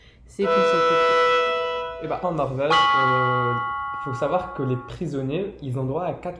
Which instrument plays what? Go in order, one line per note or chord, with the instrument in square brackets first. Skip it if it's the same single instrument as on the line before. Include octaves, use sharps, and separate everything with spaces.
[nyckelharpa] B4 E5
[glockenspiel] G#5 C#6 D#6 F6 B6 F#7